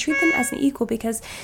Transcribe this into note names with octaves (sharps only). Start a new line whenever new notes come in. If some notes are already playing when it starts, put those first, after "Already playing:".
C#5